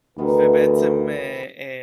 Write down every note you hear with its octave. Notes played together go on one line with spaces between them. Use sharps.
D2 D#3 E3 B3